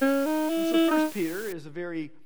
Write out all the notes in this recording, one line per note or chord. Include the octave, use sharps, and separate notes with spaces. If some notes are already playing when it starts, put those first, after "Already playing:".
C#4
D#4
E4
E4
D#4